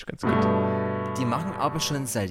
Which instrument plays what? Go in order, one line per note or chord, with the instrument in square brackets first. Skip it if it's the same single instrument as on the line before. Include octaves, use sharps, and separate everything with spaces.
[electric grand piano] G2 B2 A3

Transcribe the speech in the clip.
ich ganz gut. Die machen aber schon seit